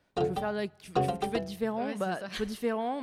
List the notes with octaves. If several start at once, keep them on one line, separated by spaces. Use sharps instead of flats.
F2 D3 F3 F4
G3 G4
D#2 C#3 E3 F#3 F#4
F3 F4
G3 G4
E3 E4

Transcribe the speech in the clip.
Tu veux, faire de la- tu, tu- tu veux être différent, Ouais, bah, sois différent,